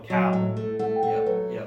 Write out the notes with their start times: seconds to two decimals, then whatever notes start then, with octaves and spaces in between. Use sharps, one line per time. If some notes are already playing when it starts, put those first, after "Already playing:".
0.10 F#3 D#5
0.33 A2
0.57 A3
0.79 A3 F#5
0.96 G5
1.03 A3 F#5
1.26 F#3 B4